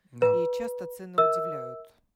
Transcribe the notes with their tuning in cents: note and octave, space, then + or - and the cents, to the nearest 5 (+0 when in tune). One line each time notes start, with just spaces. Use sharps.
B4 +0 A#5 +45
A#4 +5 E5 -40 E6 +0